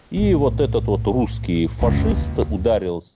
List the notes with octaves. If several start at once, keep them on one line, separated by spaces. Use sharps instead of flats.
B1 A2
C#2 F#2
D#2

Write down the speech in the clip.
И вот этот вот русский фашист ударил